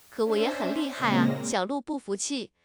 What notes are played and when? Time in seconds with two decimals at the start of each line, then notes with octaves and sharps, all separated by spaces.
0.22 C#4 D4 C5 E5
0.96 A#2 C#3 G#3 A#3 C4 A#6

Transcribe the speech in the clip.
可我也很厉害啊。”小鹿不服气。